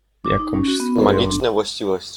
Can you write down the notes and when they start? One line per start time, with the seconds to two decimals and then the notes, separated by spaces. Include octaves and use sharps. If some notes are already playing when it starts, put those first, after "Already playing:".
0.25 D6
0.39 D#4
0.54 C#4
0.68 F#4
0.80 B3
0.96 A4
1.14 C6
1.26 D4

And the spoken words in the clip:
jakąś swoją... Magiczne właściwości.